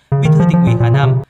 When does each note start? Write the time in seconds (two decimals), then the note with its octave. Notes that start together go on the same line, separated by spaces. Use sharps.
0.12 C#3
0.25 D#3
0.40 F3
0.53 F3
0.67 A#2
0.80 A#2
0.94 C#3
1.03 C3